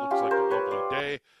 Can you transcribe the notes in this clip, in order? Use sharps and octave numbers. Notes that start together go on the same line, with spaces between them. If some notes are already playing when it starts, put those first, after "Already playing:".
Already playing: C#4
F4 G4
A#4 C5
B4 C#5
C5 D5